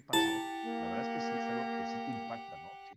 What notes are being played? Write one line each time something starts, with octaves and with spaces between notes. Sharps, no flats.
E4 G4 F#5 A5
A#3